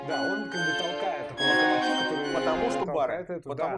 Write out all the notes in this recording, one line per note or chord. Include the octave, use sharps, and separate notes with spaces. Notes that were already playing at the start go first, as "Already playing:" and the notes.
Already playing: C#4 F4 G#4
F#6
D4 F4 A4 G6
C4 D#4 F#4 G#6
G6
C4 F4 G#4 F#6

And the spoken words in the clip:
Да, он как бы толкает такой локомотив, который Потому э, что бары, эту, потому да.